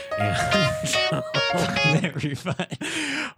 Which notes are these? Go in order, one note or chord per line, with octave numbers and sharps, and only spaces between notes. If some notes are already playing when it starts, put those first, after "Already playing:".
Already playing: C#5
D#5
F5
D#5
F5
F4 D#5
F#4 D#5
A#4 C#5
F5
G#4 C#5